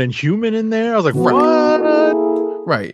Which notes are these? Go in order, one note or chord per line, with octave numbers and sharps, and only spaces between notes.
B3 F#4
A#3 E4 G#4 A4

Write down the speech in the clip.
Inhuman in there. I was like, Right. what? right,